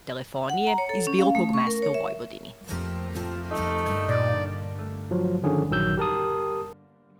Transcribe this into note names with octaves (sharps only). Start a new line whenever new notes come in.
F#5
A#5
C#5
A4
C#4
F5
A3
C#6
A#4
C#5
E5
A3 D#4
A#2 D5
F3 F#3
D3 D#3 F3 C#4 G#4
A#1 D#3 F#3 E6 G6
G4 A#4 A5 D#6